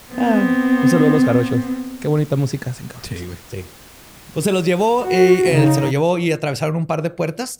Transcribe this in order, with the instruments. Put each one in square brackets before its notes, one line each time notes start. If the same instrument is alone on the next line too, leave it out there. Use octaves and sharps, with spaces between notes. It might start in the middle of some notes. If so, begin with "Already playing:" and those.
[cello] B3 C4
[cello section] F#4
C#3 D#4